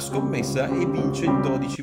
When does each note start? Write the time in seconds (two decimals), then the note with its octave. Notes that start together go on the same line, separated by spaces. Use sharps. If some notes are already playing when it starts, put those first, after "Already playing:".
Already playing: C#2
0.10 C#3 G3 C4 G4
0.40 C#2
0.68 C#3 G3 C4 G4
0.98 C#2
1.26 C#3 G3 C4 G4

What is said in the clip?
scommessa e vince 12